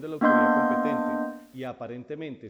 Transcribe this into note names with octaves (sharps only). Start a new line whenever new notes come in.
A#3 B3 D4 D#5 C6 G6